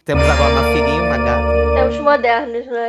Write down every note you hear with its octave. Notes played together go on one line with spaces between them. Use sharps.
D2 A#3 A#4 D5 D#7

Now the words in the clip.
Temos agora uma filhinha, uma gata. Tempos modernos, né?